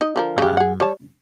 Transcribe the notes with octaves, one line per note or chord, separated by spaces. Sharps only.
D#4 D#5
D3 F3 A#4
C#3 G4
G#4 F#5
G3 C#5 A5